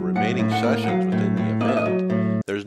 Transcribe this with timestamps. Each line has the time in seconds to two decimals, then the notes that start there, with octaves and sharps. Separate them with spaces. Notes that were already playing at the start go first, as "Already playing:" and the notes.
Already playing: F#3
0.15 A2 F#5
0.39 A2
0.52 F#5
0.64 A#3
0.84 F#5
0.88 F#3 F5
1.12 A2
1.37 A2
1.61 A#3 D#5
1.68 E5
1.77 D#5
1.85 F#3
2.10 A2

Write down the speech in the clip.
remaining sessions within the event, there's